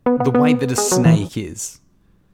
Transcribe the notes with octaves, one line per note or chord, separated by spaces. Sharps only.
B3
B3
B3
G#3
F#3
E3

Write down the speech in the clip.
the way that a snake is